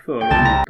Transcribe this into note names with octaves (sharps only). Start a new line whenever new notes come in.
G5
C2 A5
A#5